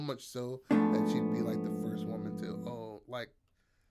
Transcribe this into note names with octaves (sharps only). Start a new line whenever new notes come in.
G#2 D#3 F3 A3 B3 D4